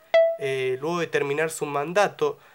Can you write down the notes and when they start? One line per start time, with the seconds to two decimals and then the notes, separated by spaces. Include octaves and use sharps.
0.14 E5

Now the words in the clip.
eh, luego de terminar su mandato,